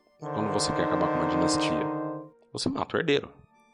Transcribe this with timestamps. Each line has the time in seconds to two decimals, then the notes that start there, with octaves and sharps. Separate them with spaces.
0.23 D3 D#3 C5
0.75 D#4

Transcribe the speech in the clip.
quando você quer acabar com uma dinastia? Você mata o herdeiro.